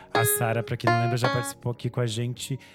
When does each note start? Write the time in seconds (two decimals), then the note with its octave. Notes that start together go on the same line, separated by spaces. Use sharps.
0.15 G#4
0.87 F4
1.24 C#4